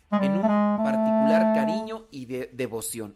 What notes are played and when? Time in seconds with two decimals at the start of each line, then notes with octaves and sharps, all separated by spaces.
0.12 G#3
0.19 G3
0.43 A3
0.48 G#3
0.78 A3